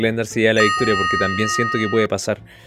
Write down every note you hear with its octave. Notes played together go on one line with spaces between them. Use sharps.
D#6 A#6 E7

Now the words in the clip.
Lesnar se lleva la victoria, porque también siento que puede pasar.